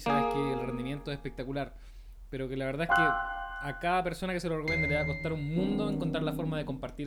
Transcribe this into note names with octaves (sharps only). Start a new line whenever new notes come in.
A#3 G#4
F5 G5 C6 D6 E6 F#6
D#2 C#4 C7
D#3 F#3 B3 C4 D4